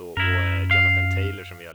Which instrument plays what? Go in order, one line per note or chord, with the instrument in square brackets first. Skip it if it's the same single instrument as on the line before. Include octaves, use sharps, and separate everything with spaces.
[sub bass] F#2 [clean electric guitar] E4 A#4
[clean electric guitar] F5